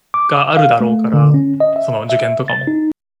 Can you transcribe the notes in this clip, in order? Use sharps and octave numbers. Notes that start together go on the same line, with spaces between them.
D6
F5
A3
D3
C#4
D#5
E5
E5
A6
D#4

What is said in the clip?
があるだろうから、その受験とかも、